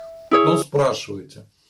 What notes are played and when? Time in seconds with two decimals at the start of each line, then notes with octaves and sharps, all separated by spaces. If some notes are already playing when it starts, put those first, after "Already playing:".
Already playing: E5
0.31 E4 G#4 C#5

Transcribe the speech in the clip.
Потом спрашивайте.